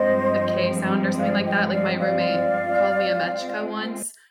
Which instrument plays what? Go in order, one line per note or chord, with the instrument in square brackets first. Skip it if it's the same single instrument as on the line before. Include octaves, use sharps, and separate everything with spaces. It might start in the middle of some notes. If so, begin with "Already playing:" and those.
Already playing: [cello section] G2 F3 G#3 C4 [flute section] C5 D#5
[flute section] D5 F5
D#5 G5
D5 F5
D5 F5
[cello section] G#3 C4 F4